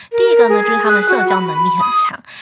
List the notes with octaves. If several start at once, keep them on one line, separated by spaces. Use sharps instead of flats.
A#4
A#4
G#4
F#6
F#4
B5
D#6